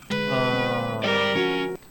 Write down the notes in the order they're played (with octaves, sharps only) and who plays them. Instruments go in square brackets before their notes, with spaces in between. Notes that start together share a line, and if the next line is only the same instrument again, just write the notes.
[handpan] D3 G#3 [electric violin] B4
[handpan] C4
[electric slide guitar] G3 G4 D5 [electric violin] A#4
[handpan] F3 F#4 [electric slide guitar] C#4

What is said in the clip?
uh,